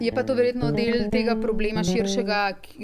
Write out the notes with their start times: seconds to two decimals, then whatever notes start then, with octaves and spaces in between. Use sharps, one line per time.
0.12 A2
0.62 D3
0.75 G#3
0.87 A3
0.99 G#3
1.13 A3
1.75 F3
1.88 F#3
2.00 G3